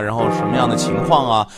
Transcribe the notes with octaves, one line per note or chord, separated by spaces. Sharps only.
D#3 F3 D#4 G4 B4 D#5 G#5
B3 D#4 G4 A#4 D5
C4 E4 G4 B4
A#4 C#5